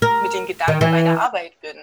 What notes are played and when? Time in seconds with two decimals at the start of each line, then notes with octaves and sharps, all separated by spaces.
0.02 A#4
0.68 D#3
0.81 E3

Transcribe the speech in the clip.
mit den Gedanken bei der Arbeit bin.